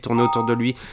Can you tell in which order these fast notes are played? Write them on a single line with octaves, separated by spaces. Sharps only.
A#5 G5 D#6